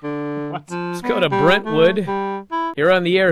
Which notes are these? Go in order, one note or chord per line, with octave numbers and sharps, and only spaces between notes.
D3
F3
B3
G3
A3
G3
E4